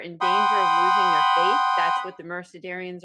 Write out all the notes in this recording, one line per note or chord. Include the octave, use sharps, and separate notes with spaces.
F#5 G5 B5 C6 D#6